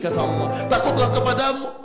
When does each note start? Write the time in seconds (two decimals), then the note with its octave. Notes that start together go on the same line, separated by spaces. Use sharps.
0.11 A2 E3 C4 A4
0.20 G4
0.29 E4
0.37 G4
0.49 C5
0.59 D5
0.70 C5
0.84 A2 E3 G3 G4
0.97 A4
1.11 C5